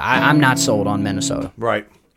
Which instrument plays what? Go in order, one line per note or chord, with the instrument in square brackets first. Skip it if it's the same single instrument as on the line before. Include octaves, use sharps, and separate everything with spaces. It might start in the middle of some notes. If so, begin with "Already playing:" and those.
[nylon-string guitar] C3 E3 C#4 E5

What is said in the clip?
I, I'm not sold on Minnesota. Right.